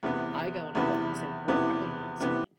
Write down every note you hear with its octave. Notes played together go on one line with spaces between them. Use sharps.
E2 C3 E3 B3
E2 C3 E3 B3
E2 C3 E3 B3
C3 E3 B3